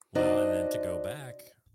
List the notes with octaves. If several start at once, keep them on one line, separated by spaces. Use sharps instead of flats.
D4 D#4 F#4 C5 D5 D#5